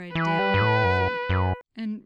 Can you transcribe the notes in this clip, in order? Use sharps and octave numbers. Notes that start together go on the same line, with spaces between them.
E3 B4
G3
G2
A2
F#2
F#2